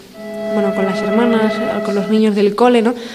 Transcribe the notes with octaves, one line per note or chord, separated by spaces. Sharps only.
G#3 E5